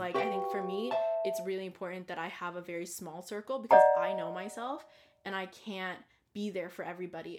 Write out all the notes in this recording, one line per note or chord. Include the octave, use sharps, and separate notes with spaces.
F#4 G4 B4 D#5 F5 G5
C5 E5 A5
D5 D#5 F#5 A#5